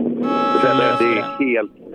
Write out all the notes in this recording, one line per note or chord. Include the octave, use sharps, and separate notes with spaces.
C#4 E6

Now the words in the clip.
så löser vi det är helt,